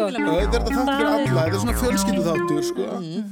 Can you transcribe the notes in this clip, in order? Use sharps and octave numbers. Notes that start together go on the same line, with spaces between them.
D4
A1
C#4
D4
C3
G#2
A#1
G3
F4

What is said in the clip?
Þetta er þetta þáttur Það fyrir alla, þetta er svona fjölskyldu þáttur sko.